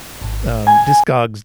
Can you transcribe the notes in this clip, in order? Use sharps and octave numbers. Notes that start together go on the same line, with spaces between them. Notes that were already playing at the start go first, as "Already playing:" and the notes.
G#1
G#5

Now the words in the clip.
um, Discogs